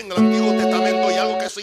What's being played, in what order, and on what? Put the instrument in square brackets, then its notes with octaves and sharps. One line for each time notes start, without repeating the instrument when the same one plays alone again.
[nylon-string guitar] A3 [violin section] F#4 C#5